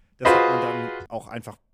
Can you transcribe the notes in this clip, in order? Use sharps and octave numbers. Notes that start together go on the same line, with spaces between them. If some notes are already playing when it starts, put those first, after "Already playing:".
F4 F#4 G#4 B4 C5 D#5